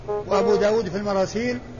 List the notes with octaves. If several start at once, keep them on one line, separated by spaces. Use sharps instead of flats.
G#3
G#3
A#3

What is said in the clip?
وأبو داود في المراسيل